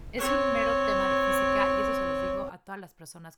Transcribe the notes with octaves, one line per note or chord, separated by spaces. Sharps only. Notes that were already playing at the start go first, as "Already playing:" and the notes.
C4 C#5